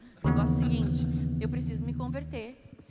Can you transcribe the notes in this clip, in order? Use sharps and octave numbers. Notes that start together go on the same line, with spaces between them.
D#2 C#3 E3 B3